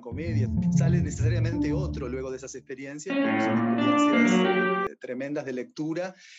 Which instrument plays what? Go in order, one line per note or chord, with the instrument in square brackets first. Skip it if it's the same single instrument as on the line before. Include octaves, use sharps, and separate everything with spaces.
[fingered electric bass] F1
A2
D#1
F3
C#3
F2
C#2
A#2
C#2
D4
D2
[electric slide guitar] C#4
A2
A#2
D4
A#3
F#3
G4